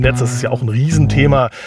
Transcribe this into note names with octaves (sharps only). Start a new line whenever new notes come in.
B2
G#1